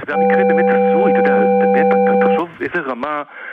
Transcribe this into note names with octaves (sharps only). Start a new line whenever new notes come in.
G3 B4 G5